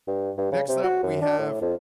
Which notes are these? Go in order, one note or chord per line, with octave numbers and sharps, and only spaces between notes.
G2
G2
C#3
C3
F#4
F#2
D4
A2
F2